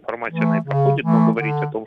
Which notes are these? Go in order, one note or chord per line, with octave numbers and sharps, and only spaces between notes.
E3 A3
C#3
E3 A3
D3